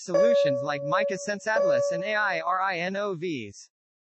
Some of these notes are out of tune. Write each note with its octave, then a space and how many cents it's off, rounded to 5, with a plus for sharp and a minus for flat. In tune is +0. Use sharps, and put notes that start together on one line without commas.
C#5 +35
C#5 +45